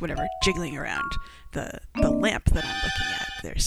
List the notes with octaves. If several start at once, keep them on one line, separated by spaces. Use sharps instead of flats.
E5 F#5
C6
C#6 F6
A#3 C4 D4 D5 D#5
G5 D#6 F#6 G6 A6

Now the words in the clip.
whatever, jiggling around the the lamp that I'm looking at. There's